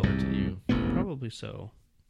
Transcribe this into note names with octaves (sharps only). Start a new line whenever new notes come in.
C2 G#2
E1 A1 F2 B3